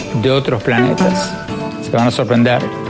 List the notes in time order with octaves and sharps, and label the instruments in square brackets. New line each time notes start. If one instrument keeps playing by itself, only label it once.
[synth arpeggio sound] F#4
F#3